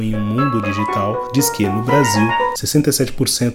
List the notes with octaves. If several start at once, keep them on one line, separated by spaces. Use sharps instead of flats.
C#5
C#5 E6
C#5 D#6
B5
F#4 C#6
B4
A#4
F#4
A#4 B5
A#5
C#5 G#5
A#5
B4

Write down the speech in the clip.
em um mundo digital, diz que, no Brasil, 67%